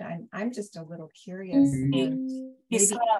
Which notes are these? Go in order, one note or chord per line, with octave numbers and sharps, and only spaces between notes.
C#4
C#3
C3
C#3
C4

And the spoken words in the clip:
I'm I'm just a little curious. He, he saw